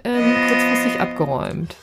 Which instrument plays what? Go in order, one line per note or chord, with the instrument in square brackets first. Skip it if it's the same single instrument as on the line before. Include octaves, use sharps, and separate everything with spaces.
[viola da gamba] F3 B3 D#5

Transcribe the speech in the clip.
ähm, kurzfristig abgeräumt.